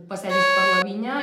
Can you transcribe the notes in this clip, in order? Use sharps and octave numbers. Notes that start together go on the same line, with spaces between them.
C#5